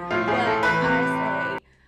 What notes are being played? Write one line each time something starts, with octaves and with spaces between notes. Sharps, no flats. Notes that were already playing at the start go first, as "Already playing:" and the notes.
Already playing: F3
A2 F4
A2 G#4
A2 A4
E3 B4
C3